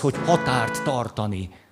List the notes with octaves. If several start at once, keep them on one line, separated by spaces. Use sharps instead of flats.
C#3 E3 A3 B4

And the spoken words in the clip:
hogy határt tartani?